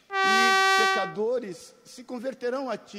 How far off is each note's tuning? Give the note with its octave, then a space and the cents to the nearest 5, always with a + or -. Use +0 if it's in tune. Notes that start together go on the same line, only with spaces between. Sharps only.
G4 -35